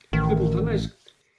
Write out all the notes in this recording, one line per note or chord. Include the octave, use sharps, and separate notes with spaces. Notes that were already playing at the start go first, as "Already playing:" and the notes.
A1 D#3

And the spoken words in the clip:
Λοιπόν, Θανάης,